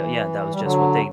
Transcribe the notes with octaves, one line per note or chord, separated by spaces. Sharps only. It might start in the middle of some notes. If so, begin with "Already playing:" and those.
Already playing: E3
G3
D3 F#3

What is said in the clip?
yeah, yeah, that was just one thing.